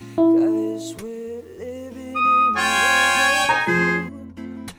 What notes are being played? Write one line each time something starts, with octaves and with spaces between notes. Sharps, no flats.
E4
D#6
F4 C#5 G5 G#5
D#4 A#5
F3 G#4 C5